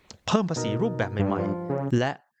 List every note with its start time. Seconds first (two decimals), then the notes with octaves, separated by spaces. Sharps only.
0.56 B2 D#4 A#4
1.19 G2
1.38 F3 F4
1.69 C#3